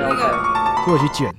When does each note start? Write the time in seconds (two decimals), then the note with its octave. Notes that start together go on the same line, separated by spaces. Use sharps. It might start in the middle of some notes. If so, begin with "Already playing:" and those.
Already playing: A2 F3 A#3 F6 F#6
0.11 D#6
0.21 D6
0.33 C#6
0.44 C#6
0.55 A5
0.66 A5
0.77 B5
0.89 C6
1.00 B5